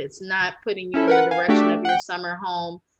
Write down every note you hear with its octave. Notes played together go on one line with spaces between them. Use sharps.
C#4 E4 A4
A#4 B4 F#5
F5 G#5
A3 D4 F#4 G4 D5 E5
F#5 G5